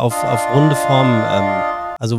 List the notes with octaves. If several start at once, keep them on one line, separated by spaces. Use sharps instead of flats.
D4 F4 D#5 F5